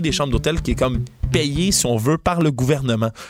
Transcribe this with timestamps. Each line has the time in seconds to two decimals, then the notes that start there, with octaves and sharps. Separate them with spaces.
0.09 F#3
0.34 D3
0.57 D3
0.71 C#3
0.83 C3
0.94 B2
1.23 C3
1.32 B2
1.55 C#3
1.70 C#3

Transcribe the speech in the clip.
des chambres d'hôtel qui est comme payé, si on veut, par le gouvernement.